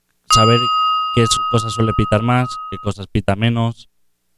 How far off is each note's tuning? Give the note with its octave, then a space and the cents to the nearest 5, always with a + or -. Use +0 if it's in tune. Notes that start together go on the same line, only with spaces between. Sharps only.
D#6 +25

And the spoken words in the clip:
saber qué cosas suele pitar más, qué cosas pita menos,